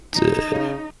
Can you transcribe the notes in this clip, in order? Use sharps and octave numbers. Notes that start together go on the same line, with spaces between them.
D#4
C#3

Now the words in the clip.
uh,